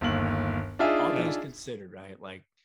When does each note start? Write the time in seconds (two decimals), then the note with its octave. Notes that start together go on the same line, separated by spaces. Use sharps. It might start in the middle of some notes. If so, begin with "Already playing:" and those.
0.01 G1 D#2 F#7
0.79 D4 D#4 F4 G#4 E5 G#5